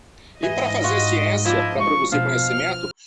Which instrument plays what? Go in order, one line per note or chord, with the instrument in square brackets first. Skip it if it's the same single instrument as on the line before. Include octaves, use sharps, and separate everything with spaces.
[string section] G#2 D#5 [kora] E3
[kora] F4 F#4
[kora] F3 D4 [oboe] E4
[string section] G#3 [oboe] C#6
[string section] B2 [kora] F3 [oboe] F5
[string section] F6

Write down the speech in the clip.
E para fazer ciência, para produzir conhecimento,